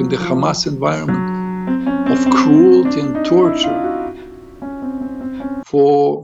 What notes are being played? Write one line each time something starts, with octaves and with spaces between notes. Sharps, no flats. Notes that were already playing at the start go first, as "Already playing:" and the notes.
Already playing: F3 F#3
F3
F#3
C4
C#4
C4
C4
C4
D4
D#4
E4
F4
F#4
C#4
C4
C4
C4
C#4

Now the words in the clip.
in the Hamas environment, of cruelty and torture for